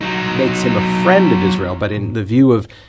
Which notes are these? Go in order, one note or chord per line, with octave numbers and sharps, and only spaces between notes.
F#3 D#4